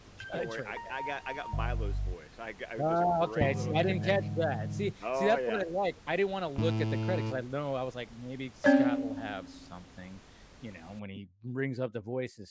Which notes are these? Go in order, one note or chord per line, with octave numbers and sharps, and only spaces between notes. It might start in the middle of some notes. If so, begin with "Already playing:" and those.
G6
A#5
G1
G#2 D3 E3
A2
C4 C#4 C#5 D5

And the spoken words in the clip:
the judge worry, right I, I got I got Milo's voice. I there's Oh, okay. See, I didn't catch that. See, Oh, see, that's yeah. what I like. I didn't want to look at the credit because I know I was like, maybe Scott will have something, you know, when he brings up the voices.